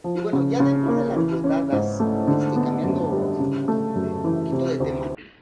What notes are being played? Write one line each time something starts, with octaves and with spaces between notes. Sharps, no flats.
F3
C#3
C#3
A#3
E3
C#4
G#2
A3
D3
B3
F#2
G3
C#3
A3
F#2
E3
C3
D2